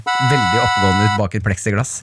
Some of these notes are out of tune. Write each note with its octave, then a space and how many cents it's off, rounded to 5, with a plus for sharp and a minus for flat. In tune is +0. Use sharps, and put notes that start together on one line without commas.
F#5 -10 B5 +0 E6 +0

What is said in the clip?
veldig oppegående ut bak et pleksiglass.